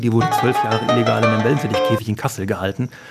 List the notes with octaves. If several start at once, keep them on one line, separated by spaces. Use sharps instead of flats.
D3 F#4
G#4
D3 G4
A3 G#4
F3 A4
D3 D#5
D3 E5
A3 D5
F3
D3
D3 C5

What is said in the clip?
Die wurde zwölf Jahre illegal in einem Wellensittichkäfig in Kassel gehalten.